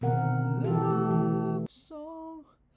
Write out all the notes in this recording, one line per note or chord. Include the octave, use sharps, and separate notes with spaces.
B2 D3 D#3 C4 A#4 F#5
E3 G4 A4
A3
E3